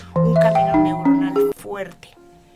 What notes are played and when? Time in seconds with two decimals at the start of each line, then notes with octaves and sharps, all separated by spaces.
0.16 E3
0.36 E5
0.55 G5
0.74 D#4
1.05 C#4
1.36 G#4